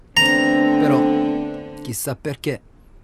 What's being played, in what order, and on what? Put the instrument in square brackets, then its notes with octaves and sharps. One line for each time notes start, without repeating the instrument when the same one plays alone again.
[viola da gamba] D3 D4 [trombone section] A3 B3 C4 [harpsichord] A#5